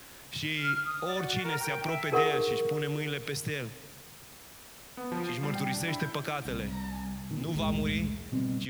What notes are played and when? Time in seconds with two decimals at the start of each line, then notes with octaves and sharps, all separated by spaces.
0.58 F6
0.85 D#6
1.07 D5
1.19 F#4
1.43 A#4
1.59 G5
1.86 E5
2.11 D#4 G#4 A#4 F#5 C#6
4.97 B3
5.12 F3
5.29 C7
5.43 G3
5.55 G5
5.73 D4
5.88 E4
6.00 G6
6.45 C2
7.31 A#2 D#3
7.55 B1 E2 A2 G#3
8.32 B2 G3 C4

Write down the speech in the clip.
și oricine se apropie de El și își pune mâinile peste El și își mărturisește păcatele, nu va muri, ci